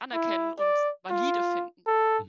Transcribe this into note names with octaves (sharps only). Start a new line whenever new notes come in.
E4
D5
F4
A4